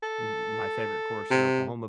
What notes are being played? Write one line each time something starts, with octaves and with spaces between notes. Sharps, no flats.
A4
C3